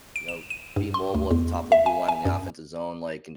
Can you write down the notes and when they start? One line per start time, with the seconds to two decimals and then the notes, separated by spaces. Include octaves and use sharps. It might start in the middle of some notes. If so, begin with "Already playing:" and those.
0.16 D7
0.29 E7
0.50 D#7
0.76 G2
0.94 C6
1.15 D2
1.31 E2
1.72 E5
1.86 G#5
2.08 G#5
2.25 F#2